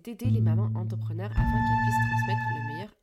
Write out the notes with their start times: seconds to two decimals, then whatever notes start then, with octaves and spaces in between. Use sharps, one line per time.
0.25 A2
1.37 A#2 A5